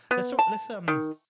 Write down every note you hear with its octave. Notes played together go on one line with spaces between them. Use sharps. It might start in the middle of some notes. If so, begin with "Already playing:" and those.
B3
A5
D#3